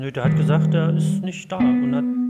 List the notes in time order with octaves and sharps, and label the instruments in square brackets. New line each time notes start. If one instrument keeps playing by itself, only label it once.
[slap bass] D#3 G3
B3